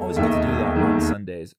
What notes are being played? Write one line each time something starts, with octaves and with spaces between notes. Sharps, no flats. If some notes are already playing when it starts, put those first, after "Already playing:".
Already playing: E1 A4
D#2 D#3 E5
D#5
E1
D#2 D#3